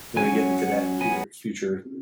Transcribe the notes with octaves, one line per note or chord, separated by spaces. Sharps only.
F#3 C#4 G#5
F#5
F#3 B3 G#5